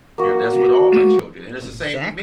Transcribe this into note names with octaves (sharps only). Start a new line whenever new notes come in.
A#3 F#4